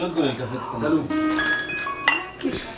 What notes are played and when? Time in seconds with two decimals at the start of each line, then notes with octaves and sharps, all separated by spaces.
1.10 D#4
1.39 G#6
1.69 D#7
1.86 C#6